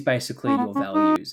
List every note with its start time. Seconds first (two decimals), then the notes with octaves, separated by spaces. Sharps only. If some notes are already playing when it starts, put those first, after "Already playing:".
0.47 C#4
0.57 B3
0.75 C#4
0.94 D#4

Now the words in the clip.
basically your values,